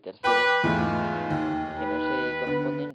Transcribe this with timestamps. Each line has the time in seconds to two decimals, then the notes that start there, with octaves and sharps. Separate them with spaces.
0.24 B4 G5 D6
0.64 E2 G#2 A3 F4
1.30 D#2
1.79 B4
2.47 D3 B3